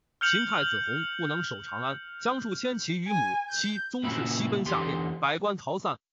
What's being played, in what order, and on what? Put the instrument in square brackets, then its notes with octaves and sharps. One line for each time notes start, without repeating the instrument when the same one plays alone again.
[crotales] F6 G6 C#7 F7 F#7
[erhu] G#5
G6
[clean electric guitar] A#2 C#3 E4 F#4 B5
E2 D3 G4 C6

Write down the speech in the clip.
秦太子弘不能守长安，将数千骑与母妻宗室西奔下变，百官逃散。